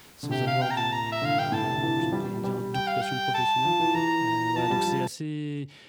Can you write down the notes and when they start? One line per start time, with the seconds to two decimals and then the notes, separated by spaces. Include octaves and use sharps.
0.23 D3
0.31 C3 G4
0.47 F5
0.62 G5
0.70 A#5
0.77 A5
0.92 A#5
1.12 E5
1.22 D3 F5
1.37 G2 G5
1.52 A2 A5
1.62 C3
1.73 D3
1.83 E3
1.98 F3
2.12 G3
2.44 G3
2.74 G5
2.87 F5
3.01 G5
3.34 A5
3.65 F3
3.80 E3
3.95 E3 A#5
4.56 F3 A5
4.70 G3
4.86 F3